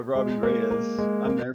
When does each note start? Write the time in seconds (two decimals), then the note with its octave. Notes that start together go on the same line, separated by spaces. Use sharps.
0.15 G#3
0.43 A#3
0.71 A#3
0.98 G#3
1.26 A#3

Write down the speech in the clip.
Robbie Reyes. I'm there